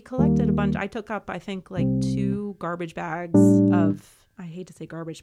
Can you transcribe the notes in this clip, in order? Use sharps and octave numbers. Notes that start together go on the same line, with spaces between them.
D#2 D#3 G3 A#3
C2 C3 G3 C4
A2 G3 D4